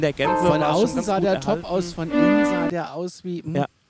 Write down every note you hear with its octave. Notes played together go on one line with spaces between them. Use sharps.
D#4 A4 C5
B3 D4